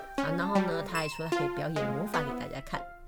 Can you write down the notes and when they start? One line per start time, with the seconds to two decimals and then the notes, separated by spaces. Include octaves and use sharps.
0.18 C#4
0.55 G3
0.95 E7
1.32 F4
1.76 G#3
2.14 B3